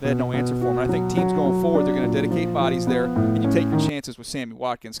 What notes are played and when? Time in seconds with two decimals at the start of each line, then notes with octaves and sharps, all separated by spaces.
0.05 B2
0.34 B2
0.62 F#4
0.89 F#3
1.17 F#3
1.46 F#3
1.75 D4
2.03 A#2
2.31 F3
2.60 F3
2.87 B3
3.16 A2
3.44 C#4
3.72 D#3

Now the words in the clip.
They had no answer for him. And I think teams going forward, they're going to dedicate bodies there, and you take your chances with Sammy Watkins.